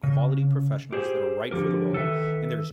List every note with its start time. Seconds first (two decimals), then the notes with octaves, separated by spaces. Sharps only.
0.03 C#3
0.93 G4 G#4 C5
1.51 D3 F3 G4 A#4
1.93 D#3 A4 B4 E5